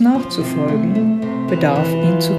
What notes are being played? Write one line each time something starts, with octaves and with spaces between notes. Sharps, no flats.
F3
C3
A3
A3
C3
E3
E3
F4